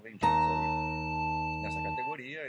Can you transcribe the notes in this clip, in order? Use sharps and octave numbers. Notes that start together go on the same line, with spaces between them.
D#2 A5 A#5